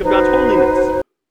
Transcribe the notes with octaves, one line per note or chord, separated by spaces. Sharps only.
D#4 F#4 B4 C5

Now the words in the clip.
of God's holiness.